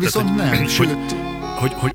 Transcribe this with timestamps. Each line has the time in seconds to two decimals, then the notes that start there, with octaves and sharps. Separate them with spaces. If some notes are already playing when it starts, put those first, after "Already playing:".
0.13 F#4
0.22 C#3 F4
0.52 A#3
0.81 C#3
1.11 F3
1.41 F#4 G#4
1.71 C#4 F#4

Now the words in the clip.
viszont hogy- nem, hogy- sőt, Hogy, hogy,